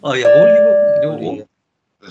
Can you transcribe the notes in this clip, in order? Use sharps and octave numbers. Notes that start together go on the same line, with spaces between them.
D5